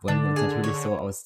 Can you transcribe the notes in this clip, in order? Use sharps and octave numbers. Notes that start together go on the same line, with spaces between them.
D3 D4
G#4
C#5